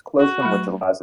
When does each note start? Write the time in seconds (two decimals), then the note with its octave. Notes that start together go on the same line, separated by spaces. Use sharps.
0.19 F#4 C#6
0.42 F#3 A3 B5